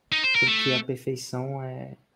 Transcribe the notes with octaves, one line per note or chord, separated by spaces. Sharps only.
D#4
C5
A#4
A3